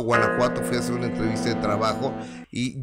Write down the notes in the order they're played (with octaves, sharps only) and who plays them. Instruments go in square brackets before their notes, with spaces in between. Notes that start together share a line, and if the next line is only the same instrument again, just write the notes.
[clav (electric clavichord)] A#1 G#3 [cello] F3 B3
[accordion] A2